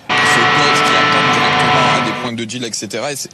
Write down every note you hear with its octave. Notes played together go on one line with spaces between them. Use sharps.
B2 D3